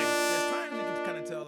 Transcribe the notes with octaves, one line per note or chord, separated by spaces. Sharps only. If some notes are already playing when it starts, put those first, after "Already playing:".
Already playing: A#3 D4 F4 A#4 D#5
A#3 D4 F4 A#4 D#5